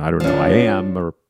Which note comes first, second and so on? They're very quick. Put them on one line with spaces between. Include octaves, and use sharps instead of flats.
F3 C#4 D4